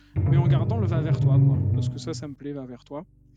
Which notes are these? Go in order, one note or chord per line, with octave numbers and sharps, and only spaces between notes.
F#2 A#2
C#3 E3
B2 D3
A#2 C#3
G2 B2
B2 D3
B2 D3
A#2 C#3
A#2 C#3
G2 B2
B2